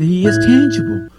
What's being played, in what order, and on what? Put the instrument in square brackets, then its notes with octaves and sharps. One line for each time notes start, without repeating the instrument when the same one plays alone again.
[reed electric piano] A2 E4 F#6 G#6